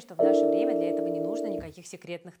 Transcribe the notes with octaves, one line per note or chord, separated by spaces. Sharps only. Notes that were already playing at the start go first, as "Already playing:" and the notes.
D4 E4 A4 A#4 D5 E5